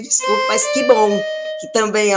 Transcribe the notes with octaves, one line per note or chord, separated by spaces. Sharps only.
C5
D5
D#5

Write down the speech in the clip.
desculpe, mas que bom que também é